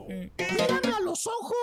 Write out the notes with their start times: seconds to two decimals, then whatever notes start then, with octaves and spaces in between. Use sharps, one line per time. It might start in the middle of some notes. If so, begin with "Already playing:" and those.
0.39 F3
0.49 F#3
0.58 F3 G#3
0.69 F#3 A#3
0.83 A#3 C#4